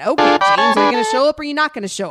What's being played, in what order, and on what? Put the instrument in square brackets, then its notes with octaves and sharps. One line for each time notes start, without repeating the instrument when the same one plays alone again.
[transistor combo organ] D4 F4 G#4 A4
D5 G5 B5
C#5 G#5 A5
D4 G#4 B4
A4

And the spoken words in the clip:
Okay, James, are you going to show up or are you not going to show